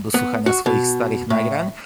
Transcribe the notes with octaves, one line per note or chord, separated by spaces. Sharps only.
B3
F#4
B2
A2